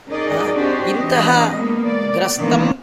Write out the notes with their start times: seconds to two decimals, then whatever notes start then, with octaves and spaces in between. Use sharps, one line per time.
0.11 C#4 D#4 G#4 A#4 D5 D#5
0.54 C4 D4 F#4 G4 C5
0.95 E3 C4 D4 D#5
1.52 G#3 A#3 B3
1.81 D5
2.39 D#3 E3 G#3 A#3 B3 D4